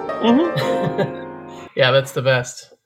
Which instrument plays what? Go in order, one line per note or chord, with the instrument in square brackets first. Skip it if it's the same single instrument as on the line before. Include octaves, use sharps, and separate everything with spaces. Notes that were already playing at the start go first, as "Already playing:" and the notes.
Already playing: [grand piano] D#2 C#3 F3 D4 [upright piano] G4 A4 A#4
[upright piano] C#5 D#5
C5 D5
C5 D5
[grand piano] F#2 D#3 G#3 C4 F4 [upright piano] A#4 C5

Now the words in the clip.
mm-hmm. yeah, that's the best.